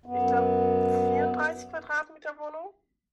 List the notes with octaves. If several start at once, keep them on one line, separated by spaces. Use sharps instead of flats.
F#2 B3